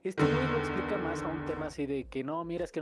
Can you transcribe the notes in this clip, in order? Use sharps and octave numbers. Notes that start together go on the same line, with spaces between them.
E2 D3 D#3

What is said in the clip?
Este güey lo explica más a un tema así de que no, mira, es que